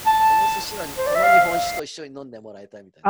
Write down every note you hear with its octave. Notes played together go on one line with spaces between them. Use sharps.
A5
C5
D5
E5
F5